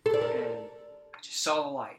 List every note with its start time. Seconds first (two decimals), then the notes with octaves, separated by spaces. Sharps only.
0.06 A4
0.13 D5
0.21 A#4